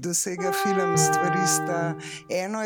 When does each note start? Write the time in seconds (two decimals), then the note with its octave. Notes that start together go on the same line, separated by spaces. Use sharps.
0.39 G4
0.94 D#3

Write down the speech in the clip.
dosega film, stvari sta. Eno